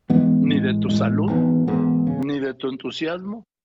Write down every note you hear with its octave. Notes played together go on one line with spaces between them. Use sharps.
G#2 E3 G#3 B3
A1 A2 G#3
A1 A2 G#3
G#1 G#2 E3 B3
G#1 G#2 E3 B3
C#3